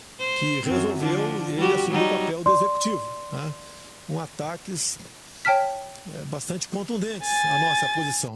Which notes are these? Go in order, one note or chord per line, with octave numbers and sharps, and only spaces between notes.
C5
F#2 C4
D3 F3 D4
G3 F#4 G4
F#3 G3 D#4
D5 C6
C#5 G5 A5 F6 B6
G#5 A6